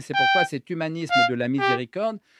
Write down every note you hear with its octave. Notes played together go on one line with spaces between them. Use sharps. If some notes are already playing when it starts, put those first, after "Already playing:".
G5
F5
G4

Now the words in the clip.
c'est pourquoi cet humanisme de la miséricorde,